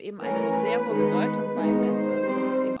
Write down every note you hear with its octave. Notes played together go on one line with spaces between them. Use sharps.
E3 A3 C#4 A#4
B4
D#3 G#3 B3 D#4 B4
D#3 G#3 B3 D#4
C5
G3 C4 D#4